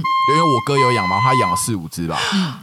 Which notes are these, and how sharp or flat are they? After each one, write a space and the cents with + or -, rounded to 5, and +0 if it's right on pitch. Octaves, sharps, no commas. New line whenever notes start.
C6 +20
C6 -45